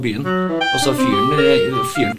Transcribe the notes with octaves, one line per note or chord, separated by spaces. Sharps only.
F#3
E3
G5
D4
C4
G4
A#4
G4
F5